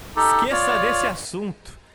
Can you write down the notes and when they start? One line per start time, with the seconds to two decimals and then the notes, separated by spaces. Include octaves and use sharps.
0.16 D#4 G4 A4
0.51 F4 C#5 D5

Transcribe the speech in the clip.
esqueça desse assunto.